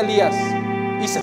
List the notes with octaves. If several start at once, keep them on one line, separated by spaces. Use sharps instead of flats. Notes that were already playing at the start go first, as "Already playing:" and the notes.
Already playing: A2 F#3 B3 G4
G4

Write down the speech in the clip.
Elías. Y se